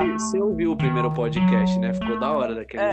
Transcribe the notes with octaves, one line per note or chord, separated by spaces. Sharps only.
A3
D#3
F#3
A3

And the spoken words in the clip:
Aquele- você ouviu o primeiro podcast, né? Ficou da hora daquele É.